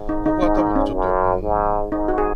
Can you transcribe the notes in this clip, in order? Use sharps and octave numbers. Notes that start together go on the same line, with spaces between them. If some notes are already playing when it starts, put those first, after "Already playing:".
Already playing: G#2
D#4
D#4
G#2 D#4
D#4
C#4
F#2
G#2
G#2 D#4
F#4
G#4